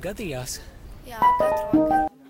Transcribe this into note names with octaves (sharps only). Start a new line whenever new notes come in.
B5
D#5
A5
D#4
G5